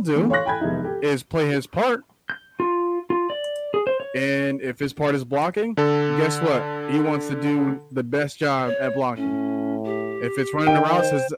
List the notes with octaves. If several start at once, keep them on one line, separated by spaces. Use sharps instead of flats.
B2 D3 E3 A3
C#5 F5 C6 C#6 F#6 A#6
G5 G#5 B5 G6 G#6
F1 E2 G#3 D#4 E5
G4 A4
G6
F4
F4
D5
G#4
C5
C#5
D3 A4
C#5
A2 C#4
G4
D#3 G5
C5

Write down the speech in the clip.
do is play his part. And if his part is blocking, guess what? He wants to do the best job at blocking. If it's running the routes as,